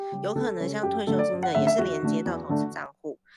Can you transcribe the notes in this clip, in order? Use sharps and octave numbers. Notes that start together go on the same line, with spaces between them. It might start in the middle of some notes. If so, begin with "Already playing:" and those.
Already playing: G4
C#3 G3 C#4
D2 A4
C#3 G3 C#4
F#2 G4
D3 A3 C#4 A4
D5
F#2
F#5
D3 A3 C#4 E5
E5
E2 F#4
D3 A3 D4
E2
D3 A3 D4